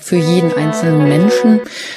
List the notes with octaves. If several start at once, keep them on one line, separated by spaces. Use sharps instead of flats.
B3
B3
B3
A3
B3
C#4
F#3 B3
F#3 B3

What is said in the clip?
für jeden einzelnen Menschen.